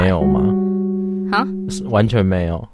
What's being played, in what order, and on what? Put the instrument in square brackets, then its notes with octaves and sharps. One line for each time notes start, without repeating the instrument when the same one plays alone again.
[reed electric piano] G3 F#4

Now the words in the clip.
没有吗？啊？完全没有。